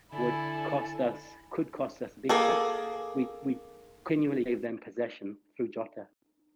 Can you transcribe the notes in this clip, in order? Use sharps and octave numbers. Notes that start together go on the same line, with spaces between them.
D3 E4 A4 G#5
A#3 G#4 A4